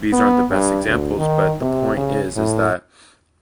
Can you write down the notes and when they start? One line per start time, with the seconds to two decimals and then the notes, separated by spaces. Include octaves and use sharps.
0.13 B3
0.50 G2
0.86 D2
1.18 D#3
1.61 C3
1.96 C#3
2.36 A2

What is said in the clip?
these aren't the best examples, but the point is is that